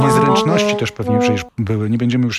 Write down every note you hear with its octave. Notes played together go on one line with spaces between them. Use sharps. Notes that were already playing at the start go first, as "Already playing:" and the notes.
Already playing: A3
G#3
B3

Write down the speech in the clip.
no Niezręczności też pewnie przecież były, nie będziemy już...